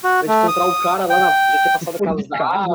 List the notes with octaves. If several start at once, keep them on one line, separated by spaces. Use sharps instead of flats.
F#4
A3
D#6
G5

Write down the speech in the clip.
pra gente encontrar o cara lá na, já tinha passado a casa de da carro?